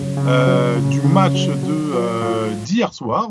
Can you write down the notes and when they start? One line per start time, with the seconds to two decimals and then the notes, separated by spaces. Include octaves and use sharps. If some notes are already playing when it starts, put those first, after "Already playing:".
Already playing: C#3 F#3
0.17 C#3
0.47 F#3
0.75 C#3
1.04 C#3
1.35 F#3
1.63 F#3
1.93 F#3 F4
2.22 A2 F4